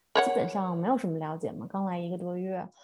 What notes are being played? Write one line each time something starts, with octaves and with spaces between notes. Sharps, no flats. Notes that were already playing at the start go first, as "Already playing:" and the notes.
A#4 C#5 F#5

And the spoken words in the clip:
基本上没有什么了解嘛，刚来一个多月